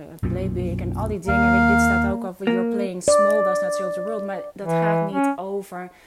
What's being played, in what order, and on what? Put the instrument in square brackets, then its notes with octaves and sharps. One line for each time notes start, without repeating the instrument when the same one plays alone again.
[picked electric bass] B1 F#2 A#2
[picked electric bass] D#2 [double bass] A#3 [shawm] F5
[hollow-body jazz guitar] A#3
[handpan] D5
[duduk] E3
C#4